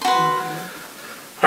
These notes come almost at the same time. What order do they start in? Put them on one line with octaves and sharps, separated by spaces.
C6 F#4 B4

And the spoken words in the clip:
Mm-hmm.